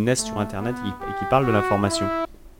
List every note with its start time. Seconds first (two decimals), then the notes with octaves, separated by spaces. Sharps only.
0.18 A3
0.60 B3
1.01 G4
1.43 F#4
1.85 E4